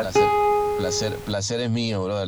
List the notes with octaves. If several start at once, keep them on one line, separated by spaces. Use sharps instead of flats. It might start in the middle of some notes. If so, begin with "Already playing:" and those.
G#4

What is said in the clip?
Placer, placer, placer es mío, brother.